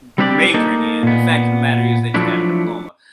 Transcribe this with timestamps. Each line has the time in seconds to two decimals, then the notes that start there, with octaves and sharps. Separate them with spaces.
0.18 G3 C4 D4 G4 B4 D5
0.54 A#3 D#4 A4
1.03 A#2 B3
2.14 F3 F#3 A3 D4 E4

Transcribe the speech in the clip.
majoring in. The Mhm. fact of the matter is that you had a diploma.